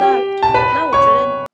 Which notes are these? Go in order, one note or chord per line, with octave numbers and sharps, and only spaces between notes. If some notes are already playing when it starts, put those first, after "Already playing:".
Already playing: G4 G5
A5
B4 B5
C#5 C#6